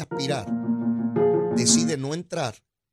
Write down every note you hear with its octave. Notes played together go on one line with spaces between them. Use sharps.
F3 A#4
F3
A#2
A#2
A#2
A#2
F3 G#4
F3
A#2
A#2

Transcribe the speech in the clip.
aspirar decide no entrar